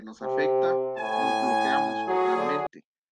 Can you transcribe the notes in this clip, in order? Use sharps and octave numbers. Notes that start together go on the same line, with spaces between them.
C3
A2 G#5
F#3 G#4
D3